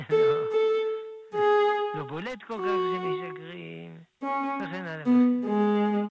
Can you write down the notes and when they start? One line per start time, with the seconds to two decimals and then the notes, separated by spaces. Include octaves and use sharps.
0.11 A4
0.52 A4
1.35 G#4
2.58 F#4
4.23 C#4
5.06 B3
5.46 G#3